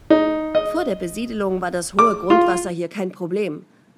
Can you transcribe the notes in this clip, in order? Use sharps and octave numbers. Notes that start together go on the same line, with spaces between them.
D#4
D#5
D6
F4